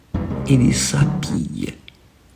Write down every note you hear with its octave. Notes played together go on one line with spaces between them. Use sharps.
E2 G2 B2 E3
C2 G3 G#3
D3 F#3 G#3
D2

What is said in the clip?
ele sabia